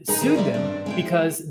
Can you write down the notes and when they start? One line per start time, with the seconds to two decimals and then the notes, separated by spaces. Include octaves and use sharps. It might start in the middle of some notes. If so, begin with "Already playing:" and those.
0.07 D#3 D#4 G#4 B4 G#5 A#5
0.21 D#3 B3 G#4
0.34 G3 G#3 D5 E5
0.54 G2 C4 D4
0.86 G#3 E4 G5